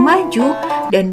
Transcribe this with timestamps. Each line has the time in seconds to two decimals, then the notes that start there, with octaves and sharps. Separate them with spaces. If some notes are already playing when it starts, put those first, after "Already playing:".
Already playing: F4
0.09 E3
0.39 A3 C#4
0.63 E4
0.69 D3 D4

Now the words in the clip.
maju dan